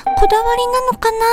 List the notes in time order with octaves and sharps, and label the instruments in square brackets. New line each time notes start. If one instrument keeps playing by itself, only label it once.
[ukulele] G5